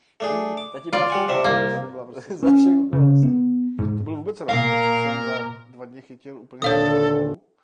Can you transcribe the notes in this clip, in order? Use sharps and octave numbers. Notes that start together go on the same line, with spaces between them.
A3 D4 G#4
D6
F4 D5
G3 F#5 G#5
C3 D4 E5
C2 A#3
C#4
C#3
B3
G#2
A#2 A#4 F5
D#1 D3 A4 C#5 F5 D#6